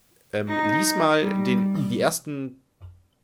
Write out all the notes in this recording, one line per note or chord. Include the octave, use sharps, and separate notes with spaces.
D#4
G3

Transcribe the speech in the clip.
ähm, lies mal den, die ersten